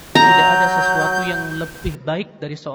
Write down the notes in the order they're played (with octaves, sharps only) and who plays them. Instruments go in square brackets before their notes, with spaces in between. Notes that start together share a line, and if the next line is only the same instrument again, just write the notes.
[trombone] F#3 [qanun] A#5 [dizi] G6